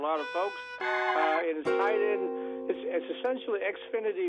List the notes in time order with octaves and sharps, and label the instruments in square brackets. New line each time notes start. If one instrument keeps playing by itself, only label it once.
[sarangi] B4
[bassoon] F#4 [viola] D#5 F#5 [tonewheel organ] G#5 C6 [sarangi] A5
[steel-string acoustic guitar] C4 E4 F#4 A#4 C5 G5